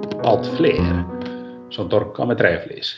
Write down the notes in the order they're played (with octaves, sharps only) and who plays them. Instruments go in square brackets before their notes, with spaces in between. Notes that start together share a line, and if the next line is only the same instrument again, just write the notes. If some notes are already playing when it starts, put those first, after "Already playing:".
Already playing: [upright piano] G#3 D#4
B2
C4
[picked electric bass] F2 [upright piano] F#3
[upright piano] B3